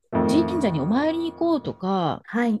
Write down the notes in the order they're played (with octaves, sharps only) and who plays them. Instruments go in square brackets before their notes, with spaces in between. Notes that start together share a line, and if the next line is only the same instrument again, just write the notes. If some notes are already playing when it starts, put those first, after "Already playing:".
[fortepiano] F2 A2 D#3 A3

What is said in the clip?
神社にお参りに行こうとか、はい。